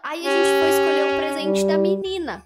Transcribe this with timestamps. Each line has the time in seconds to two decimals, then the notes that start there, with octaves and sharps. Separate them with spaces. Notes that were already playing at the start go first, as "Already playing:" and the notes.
0.23 C#4 G4
1.41 G3